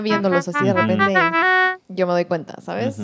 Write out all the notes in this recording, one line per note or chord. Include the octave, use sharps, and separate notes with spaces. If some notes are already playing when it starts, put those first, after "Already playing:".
E4
C#4
D4
E4
G4
F#4
E4
E4
F#4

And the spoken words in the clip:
viéndolos así de repente. Yo me doy cuenta, ¿sabes?